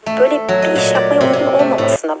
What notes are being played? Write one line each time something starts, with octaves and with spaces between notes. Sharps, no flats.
A3
F#3
D#5
A#2
D5
C3
C3
A3
A2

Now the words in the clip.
böyle bir iş yapmaya uygun olmamasına